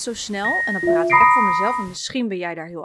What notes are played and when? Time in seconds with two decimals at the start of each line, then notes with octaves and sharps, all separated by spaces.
0.45 A#6
0.83 F4 E5
1.10 A#5 B5 D#6 A#6 C7 D7